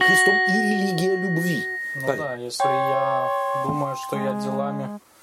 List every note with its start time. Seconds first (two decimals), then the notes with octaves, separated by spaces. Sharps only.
0.01 F#4 A#6
2.60 C#5 G5 C6
4.12 G#3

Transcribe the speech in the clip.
Христом и религия любви? Ну да, если я думаю, что я делами